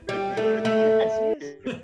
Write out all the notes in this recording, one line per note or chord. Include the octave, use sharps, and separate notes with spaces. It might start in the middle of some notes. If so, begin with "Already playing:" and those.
G3
A3
A3